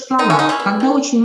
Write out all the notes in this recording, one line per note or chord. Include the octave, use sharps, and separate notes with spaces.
D#3 D#4
C#4
G#3 D#4
C#4 E4
B3
D#3